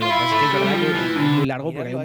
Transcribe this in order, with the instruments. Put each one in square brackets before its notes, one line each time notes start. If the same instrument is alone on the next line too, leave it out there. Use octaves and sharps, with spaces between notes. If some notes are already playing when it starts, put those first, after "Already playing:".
[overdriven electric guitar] F4
E4
A3
G3
G3
F3
E3
D3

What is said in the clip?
Lo que pasa es que es verdad que em, es muy largo porque hay un